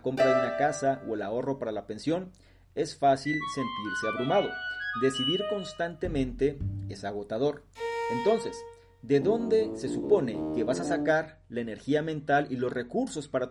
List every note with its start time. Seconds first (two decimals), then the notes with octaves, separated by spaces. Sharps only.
0.17 G4 D5 E5
3.25 B6
3.40 C#6
3.57 C6
3.85 F#6
4.02 D6
4.16 E5
4.29 F#5
4.49 F#6
4.79 G#6
4.93 D#6
5.14 F#7
5.39 D#5
6.04 F1
6.60 G2
7.77 A#4
9.20 G#1
9.38 F#2
9.60 A2
9.85 A#1
10.02 C#2
10.33 D#2
10.66 F2
10.84 D3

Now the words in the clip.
compra de una casa o el ahorro para la pensión, es fácil sentirse abrumado. Decidir constantemente es agotador. Entonces, ¿de dónde se supone que vas a sacar la energía mental y los recursos para